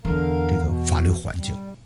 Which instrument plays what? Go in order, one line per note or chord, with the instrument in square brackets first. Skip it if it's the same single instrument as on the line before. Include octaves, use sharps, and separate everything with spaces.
[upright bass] E2 [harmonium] D3 A#4 F5
[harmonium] B2
G3